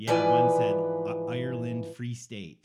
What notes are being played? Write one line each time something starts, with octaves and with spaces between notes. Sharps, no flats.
G#2 E3 F3 B4 D5 G#5